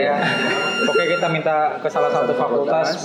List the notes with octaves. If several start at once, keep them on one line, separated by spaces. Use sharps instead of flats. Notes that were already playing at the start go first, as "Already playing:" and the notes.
F6
B4